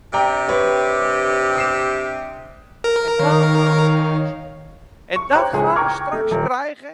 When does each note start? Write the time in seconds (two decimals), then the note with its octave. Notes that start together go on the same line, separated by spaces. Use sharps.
0.13 C3 D4 G4 D5 G5 A#5
0.49 B4 C#5
1.56 D#6 C7 E7
2.84 A#4
3.19 D#3 D#4 C#5 F5
5.16 C#6
5.32 C5 C#5 G5 A#5 D6 F#6
5.53 C#2 G#4
5.75 G5 A#5 C#6 D6 F6 G#6
6.13 A3
6.31 D#1